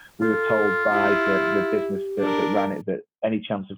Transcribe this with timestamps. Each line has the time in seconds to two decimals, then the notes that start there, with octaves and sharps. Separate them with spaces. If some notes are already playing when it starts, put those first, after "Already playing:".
0.22 F4 A4
0.92 E4 G4
2.19 D4 A#4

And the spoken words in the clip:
We were told by the, the business that, that ran it that any chance of